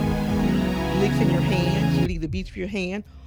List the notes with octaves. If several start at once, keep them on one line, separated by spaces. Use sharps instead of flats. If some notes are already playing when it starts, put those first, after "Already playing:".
Already playing: D#3 G#3 B3 G#5
C#3 F#3 B3 E4 A#5
G#5
E2 C#3 E3 A#5
G#5